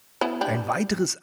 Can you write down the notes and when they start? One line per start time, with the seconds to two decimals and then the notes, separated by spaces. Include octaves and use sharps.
0.21 B3 E4
0.41 D4 G4